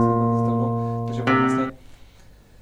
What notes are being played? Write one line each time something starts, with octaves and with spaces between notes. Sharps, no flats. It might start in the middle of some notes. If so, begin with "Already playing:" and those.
Already playing: A#2
C3